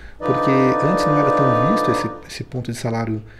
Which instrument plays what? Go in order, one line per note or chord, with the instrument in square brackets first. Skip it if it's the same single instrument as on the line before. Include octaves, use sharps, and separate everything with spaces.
[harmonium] D3 F3 D#4 B4 D5 D#5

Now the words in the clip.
porque antes não era tão visto esse, esse ponto de salário